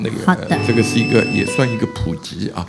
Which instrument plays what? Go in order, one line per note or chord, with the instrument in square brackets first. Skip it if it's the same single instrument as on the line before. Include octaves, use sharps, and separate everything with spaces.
[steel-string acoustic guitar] G#2 B2 D3 [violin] E7
[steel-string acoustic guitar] B4